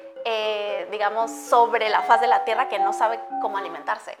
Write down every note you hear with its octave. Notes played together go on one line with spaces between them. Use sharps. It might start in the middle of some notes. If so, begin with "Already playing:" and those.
Already playing: E4 C#5
C5
A4
C5 C#5
A4
D4
B4
C5 D5
E5 F#5
G#4 E5 F#5
F5 G5
B4 F5 G5
F#4 E5 F#5
F4 F5 G5
C#5
C#4
G#4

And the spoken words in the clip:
eh, digamos, sobre la faz de la Tierra que no sabe cómo alimentarse.